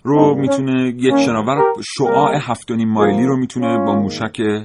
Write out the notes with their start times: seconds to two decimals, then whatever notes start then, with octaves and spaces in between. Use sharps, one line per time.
0.15 G#2 G3 A#3 C4 D#4
0.46 C#4
1.09 G2 D#3 A#3 C#4
1.56 G4 A#4
2.03 C3 G3 A#3 G4 A#4
2.97 C3 F3 A#3 F4 G#4
3.60 C#4 F4
3.92 G#2 D#3 A#3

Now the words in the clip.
رو می‌تونه یک شناور شعاع 7.5 مایلی رو می‌تونه با موشک